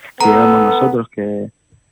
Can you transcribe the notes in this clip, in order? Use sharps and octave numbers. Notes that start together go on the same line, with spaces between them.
B3 A4 A#5